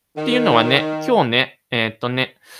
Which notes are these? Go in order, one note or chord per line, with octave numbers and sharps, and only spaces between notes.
D#3